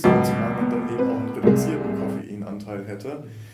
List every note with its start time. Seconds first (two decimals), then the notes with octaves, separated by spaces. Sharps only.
0.04 C#2 F#2 B2
0.60 B3
0.98 C4 B4
1.43 C2 C3 G#3